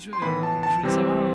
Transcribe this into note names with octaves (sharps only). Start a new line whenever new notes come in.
C6
A2 E3 B3 B5
A5
A5
C3 E3 G3 C4